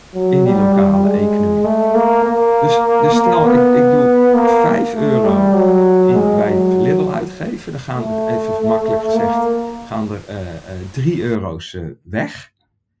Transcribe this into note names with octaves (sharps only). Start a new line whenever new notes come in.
F#3
G3
G3
G#3
A3
A#3
A#3
A#3
B3
A#3
A3
G3
F#3
G#3
F#3
A3
A#3